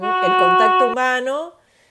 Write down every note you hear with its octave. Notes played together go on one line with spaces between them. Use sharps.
F#4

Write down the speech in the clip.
El contacto humano